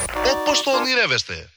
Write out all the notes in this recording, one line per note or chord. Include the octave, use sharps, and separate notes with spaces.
D#4 F#4 D5 D6
D4 F4 A#4 G#5 C6 D6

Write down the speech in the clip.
όπως το ονειρεύεστε.